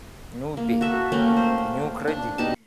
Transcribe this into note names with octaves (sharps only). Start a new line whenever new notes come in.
A#3
F#4 A4 E5
A3 A#3 C#4 G5
C5
D4
B2 D#4 G4 A5